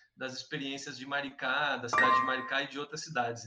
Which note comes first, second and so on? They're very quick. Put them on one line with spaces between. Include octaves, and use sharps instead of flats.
D6 A#6 C6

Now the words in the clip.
das experiências de Maricá, da cidade de Maricá e de outras cidades.